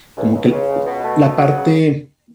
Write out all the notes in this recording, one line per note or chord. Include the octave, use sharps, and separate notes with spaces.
C#2
C#2
C#3
C#2
B2
A3
B2
F#3
C#3